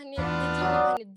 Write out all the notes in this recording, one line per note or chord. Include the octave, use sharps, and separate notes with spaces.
E2 B3 D4 F4
F#3 F#4 D5 D6 D#6